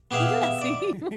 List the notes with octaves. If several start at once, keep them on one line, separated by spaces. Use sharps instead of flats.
B3 G4 G#4 E5 F5
E5
D5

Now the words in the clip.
y no la seguimos.